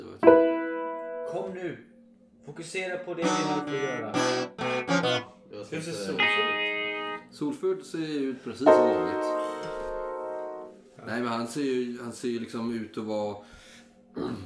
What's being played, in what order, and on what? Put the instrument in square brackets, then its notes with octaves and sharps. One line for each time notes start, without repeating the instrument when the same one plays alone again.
[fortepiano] E4 B4
[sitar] F#3 D4 D#4
D3
B2 D4 E4
B2 A3
D3 F3 C#4
B3 F4
[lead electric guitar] D#4 G#4
[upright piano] D#4 F#4 A4 A#4 C5 D#5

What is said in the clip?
Vet jag. Kom nu! Fokusera på det vi är här för att göra. Ja, jag ska Hur ser inte... Solfur ut? Solfurd ser ju ut precis som vanligt. Nej men han ser ju, han ser ju liksom ut att vara...